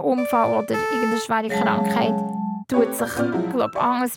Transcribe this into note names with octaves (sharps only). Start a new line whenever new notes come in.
D5
A4
C#3 F#3 G#3 A5
A3 C4 G4 B4 C#5
D5 G6
A#2 B3 C#4 F4 D5 F6
F3 F#3 G#3 E4
E6
D5 E5 C#6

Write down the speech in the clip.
Unfall oder irgendeine schwere Krankheit, tut sich, glaube ich, anders